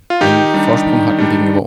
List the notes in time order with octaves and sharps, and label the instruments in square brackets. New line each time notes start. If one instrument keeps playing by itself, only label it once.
[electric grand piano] F4
D#3 D#4 G4
G3 D4
D#3
G3 D4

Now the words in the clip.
einen Vorsprung hatten gegenüber